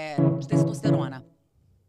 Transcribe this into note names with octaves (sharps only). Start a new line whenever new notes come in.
C#3 E3
C#3 E3
C#3 E3